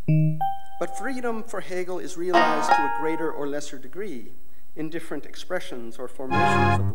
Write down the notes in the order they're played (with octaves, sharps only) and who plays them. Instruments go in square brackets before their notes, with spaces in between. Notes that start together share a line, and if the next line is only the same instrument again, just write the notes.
[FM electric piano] D#3
G5
[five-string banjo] F3 A#3 B3 D#4
A#4 G#5
[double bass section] G2 [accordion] C#3 F4 G#5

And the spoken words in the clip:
But freedom for Hegel is realized to a greater or lesser degree in different expressions or formations of the